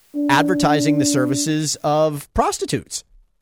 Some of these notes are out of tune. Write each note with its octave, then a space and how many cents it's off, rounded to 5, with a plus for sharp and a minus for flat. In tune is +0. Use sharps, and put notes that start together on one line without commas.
D4 -20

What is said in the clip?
advertising the services of prostitutes.